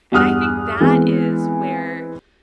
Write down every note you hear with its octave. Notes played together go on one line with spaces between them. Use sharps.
E2 G2 F#5 D#6 F6 F#6
E3 G#3 B3 C4